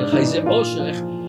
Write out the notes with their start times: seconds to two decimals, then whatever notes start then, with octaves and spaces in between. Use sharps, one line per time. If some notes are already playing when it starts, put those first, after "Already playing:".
Already playing: G#2 D4
0.12 E3 D#4
0.46 A#2 F4
0.79 F3 F4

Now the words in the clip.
לך, איזה אושר, איך